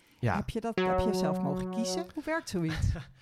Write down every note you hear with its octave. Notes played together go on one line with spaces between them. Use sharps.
F#3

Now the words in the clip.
Ja, Heb, je dat, heb je zelf mogen kiezen? Hoe werkt zoiets?